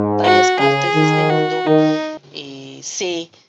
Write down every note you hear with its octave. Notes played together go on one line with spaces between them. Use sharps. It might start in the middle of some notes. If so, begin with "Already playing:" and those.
Already playing: G#2
F#4
C#3 G#4
D#3
F#4
D#3 D#4